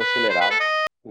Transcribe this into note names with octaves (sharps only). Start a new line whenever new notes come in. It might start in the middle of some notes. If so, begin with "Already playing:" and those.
Already playing: B4
C5
B4
A4
D#5